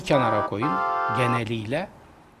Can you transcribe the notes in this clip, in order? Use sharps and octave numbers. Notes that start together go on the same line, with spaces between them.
D#4 E4 G4 B4
F4 G4 A4 C5 F5